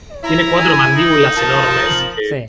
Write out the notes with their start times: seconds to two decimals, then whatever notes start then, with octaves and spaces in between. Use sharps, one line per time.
0.24 E4 A#5
0.59 G#5
0.96 D#4 F#7
1.35 F3 A#4 A5
1.86 F#7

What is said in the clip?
tiene cuatro mandíbulas enormes que Sí.